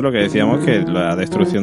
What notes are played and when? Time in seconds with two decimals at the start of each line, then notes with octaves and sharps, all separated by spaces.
0.21 D#3
0.31 C#3
0.42 D3
0.52 D#3
0.63 E3
1.31 F#3
1.38 F3